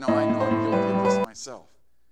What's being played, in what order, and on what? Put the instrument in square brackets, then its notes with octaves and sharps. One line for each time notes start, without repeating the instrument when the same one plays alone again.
[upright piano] A2 D#5
A2
C5
A2
G3 B4
G3
B4